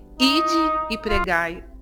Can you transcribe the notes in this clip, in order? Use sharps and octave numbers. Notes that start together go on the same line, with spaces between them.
D#4
F4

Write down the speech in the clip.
Ide e pregai